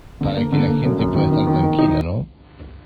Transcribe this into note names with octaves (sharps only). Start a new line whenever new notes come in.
D3
A#3
D3
A#3
F#2
F#2
D#3
D#3
D#3
D#3
D#4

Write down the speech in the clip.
para que la gente pueda estar tranquila, ¿no?